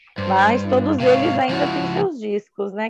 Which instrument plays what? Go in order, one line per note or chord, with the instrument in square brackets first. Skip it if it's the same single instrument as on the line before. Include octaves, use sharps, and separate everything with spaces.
[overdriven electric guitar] G2 [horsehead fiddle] C5
[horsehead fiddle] D4 F4
[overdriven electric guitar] G#2 C3 [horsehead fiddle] C#5 F5
[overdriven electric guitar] C#2 F3 [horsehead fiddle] E4 F#4